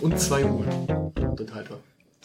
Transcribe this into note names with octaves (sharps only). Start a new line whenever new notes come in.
D2 F#3
F#2 C3 G#3
C3 F3
F2 D#3 F3
A1 D#2 C3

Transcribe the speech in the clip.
Und zwei Uhren. Total toll.